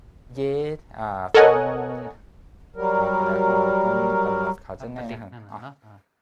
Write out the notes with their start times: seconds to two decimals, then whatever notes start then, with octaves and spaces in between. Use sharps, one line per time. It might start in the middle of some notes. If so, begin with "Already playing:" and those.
1.35 A4 A#4 C#5 D#5 F#5 G#5
2.76 F#3 G3 A#4